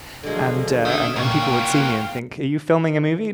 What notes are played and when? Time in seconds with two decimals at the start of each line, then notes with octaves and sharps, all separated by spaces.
0.23 D3 F3 F#3 G#3
0.85 D#3 C#4 E5
1.16 A#2 A#3 F#4 F5 G5